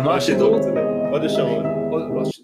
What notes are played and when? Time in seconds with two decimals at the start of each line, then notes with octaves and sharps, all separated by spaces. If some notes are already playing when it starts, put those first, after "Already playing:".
Already playing: E2 E5
0.09 C#5
0.31 C3 D#3 G#3 C5
0.53 C#5
0.75 E2 D#5
1.05 D#5
1.20 C3 D#3 G#3
1.35 E5
1.64 E2 E5
2.09 C3 D#3 G#3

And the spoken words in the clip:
מה לא השדרוג? עוד השרון. לא,